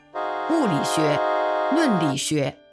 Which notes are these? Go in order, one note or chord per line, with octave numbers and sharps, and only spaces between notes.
D#4 F#4 G#4 C5 D#5 F5